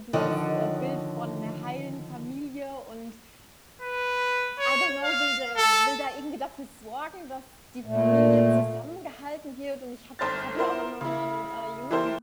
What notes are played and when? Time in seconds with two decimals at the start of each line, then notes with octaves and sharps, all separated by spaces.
0.13 D3 D#3 F3 C#5 D#5 F#5
3.82 B4
4.59 C#5
5.03 F5
5.57 A4
7.85 A#2 A3
10.19 G1 C5 F6 A6
10.56 E4 F4 A#4 C5
11.01 C#3 E4
11.91 E3 E4 G4 A4 A#4 C5